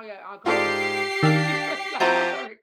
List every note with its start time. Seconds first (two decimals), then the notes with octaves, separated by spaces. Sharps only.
0.46 G#2 F4 G4 A4 D5 C7
1.23 D#3 D4 F5 G5 E6
2.00 F3 C4 E4 F#4 G4 A#5 G6